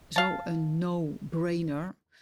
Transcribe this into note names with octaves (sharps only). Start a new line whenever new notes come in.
F5 A5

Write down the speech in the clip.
zo een no-brainer.